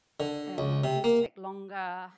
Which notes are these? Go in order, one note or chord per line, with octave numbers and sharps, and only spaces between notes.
D3
C#2
C3
A#3